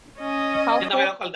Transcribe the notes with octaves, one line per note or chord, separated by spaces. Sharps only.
C#4 D#5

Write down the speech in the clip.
Falcone,